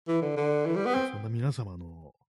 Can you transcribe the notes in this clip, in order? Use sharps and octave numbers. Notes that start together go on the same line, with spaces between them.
E3
D3
D3
E3
G3
B3
C4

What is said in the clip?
まあ、そんな皆様の